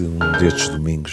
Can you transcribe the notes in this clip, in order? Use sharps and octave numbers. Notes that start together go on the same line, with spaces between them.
C#3 F6
G6
C#3
C#3
G6